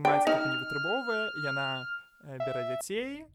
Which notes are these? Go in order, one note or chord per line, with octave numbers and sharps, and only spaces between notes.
D4 G5
D#4 F6
E5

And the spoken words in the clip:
маці тыпу не вытрымоўвае яна э, бярэ дзяцей